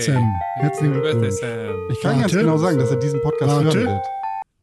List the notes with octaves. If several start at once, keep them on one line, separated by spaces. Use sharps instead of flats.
A5
G5
G5
F5
G4
A4
C5
A#4
A4
A#4
C5
A#4
A#4
A4
A#4
C5
G5
G5
A5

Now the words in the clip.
Sam. Herzlichen Happy Birthday, Glückwunsch. Sam. Ich kann ganz Warte. genau sagen, dass er diesen Podcast Warte. hören wird.